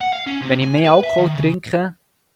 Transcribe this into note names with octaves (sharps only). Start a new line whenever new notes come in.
F#5
F5
C#4
C3
G#5
B4
E5
D#3
C#3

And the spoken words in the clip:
wenn ich mehr Alkohol trinke,